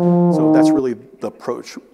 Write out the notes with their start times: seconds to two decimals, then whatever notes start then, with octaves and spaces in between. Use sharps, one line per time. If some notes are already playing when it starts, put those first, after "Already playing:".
Already playing: F3
0.32 D#3